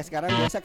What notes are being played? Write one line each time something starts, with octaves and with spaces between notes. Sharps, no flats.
A#2